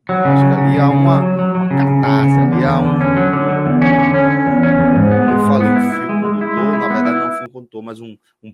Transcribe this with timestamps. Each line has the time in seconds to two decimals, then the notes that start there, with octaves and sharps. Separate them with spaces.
0.09 F#3
0.25 C#3
0.42 F#3
0.57 C#3
0.74 C#3
0.90 C#3
1.06 F#3
1.22 F#3
1.39 F#3
1.55 F#3
1.71 C#3
1.87 C#3
2.03 C#3
2.19 C#3
2.36 E2
2.52 D3
2.68 E2
2.85 D3
3.01 C#4
3.17 F#3
3.33 D3
3.49 D3
3.66 E2
3.82 C#4
3.98 D3
4.14 C#4
4.30 C#4
4.46 E2
4.63 C#4
4.79 E2
4.95 G#2
5.11 B3
5.28 G#3
5.44 G#2
5.61 B3
5.76 E4
5.92 E4
6.09 G#3
6.25 G#3
6.41 E4
6.57 G#3
6.73 E4
6.90 B3
7.05 E4